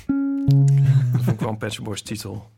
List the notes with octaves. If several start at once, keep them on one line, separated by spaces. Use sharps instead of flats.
C#4
C#3
B2